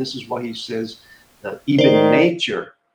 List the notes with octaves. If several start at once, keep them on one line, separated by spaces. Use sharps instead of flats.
D#3 C5 D5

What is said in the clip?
This is why he says uh, even nature